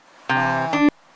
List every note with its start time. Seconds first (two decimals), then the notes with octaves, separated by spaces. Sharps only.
0.29 C3
0.73 D4